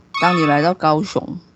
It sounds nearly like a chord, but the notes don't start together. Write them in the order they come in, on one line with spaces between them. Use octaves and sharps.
C#6 D#6 E6 A6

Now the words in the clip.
当你来到高雄，